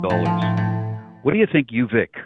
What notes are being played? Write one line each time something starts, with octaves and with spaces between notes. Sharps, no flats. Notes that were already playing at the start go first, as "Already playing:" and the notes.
Already playing: F3
A2
F3
A2
A2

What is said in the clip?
What do you think UVic